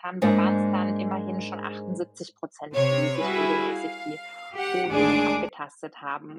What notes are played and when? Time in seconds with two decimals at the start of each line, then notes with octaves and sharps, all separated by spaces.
0.22 G#2 G#3 A#3 D4
2.73 C3 C#5
3.19 G3 E4 F#4 G#4 B4 E5
3.72 F5
4.52 G4 F#5
4.88 A1 D#2 G#3 D4 G#4 D6